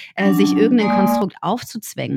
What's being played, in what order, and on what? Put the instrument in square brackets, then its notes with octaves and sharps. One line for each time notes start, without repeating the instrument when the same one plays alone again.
[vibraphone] F#3 C#4 D4
G#3 A#3 D5 G#5 C6 D#6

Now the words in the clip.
äh, sich irgendein Konstrukt aufzuzwängen.